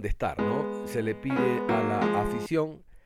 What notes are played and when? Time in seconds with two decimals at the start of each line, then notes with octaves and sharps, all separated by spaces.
0.39 G#3 B3
1.30 C#4
1.36 G#3 B3
1.69 F#3 A#3
2.01 F3 G#3